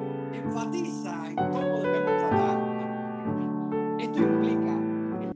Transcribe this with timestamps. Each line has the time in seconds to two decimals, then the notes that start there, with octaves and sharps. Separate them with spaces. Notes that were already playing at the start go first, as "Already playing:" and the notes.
Already playing: C#3 G3 B3 A4
0.44 D3 A3
1.37 D3 F#3 B3 F#5
1.61 C#5
1.84 B4
2.07 A4
2.31 B2 A3 G4
3.25 D3 F#3 A3
3.72 A4
4.17 A2 E3 G3 B3
5.12 A2 F#3 B3